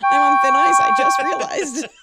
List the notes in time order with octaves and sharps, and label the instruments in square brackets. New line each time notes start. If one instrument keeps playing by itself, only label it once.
[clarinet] G5 [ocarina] C#6